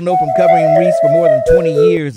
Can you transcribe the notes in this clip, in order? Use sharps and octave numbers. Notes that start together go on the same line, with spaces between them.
F#5
E5
E5
F#5
D#5
E5
C#5
D#5
E5
E5
E5
D#5
B4
A4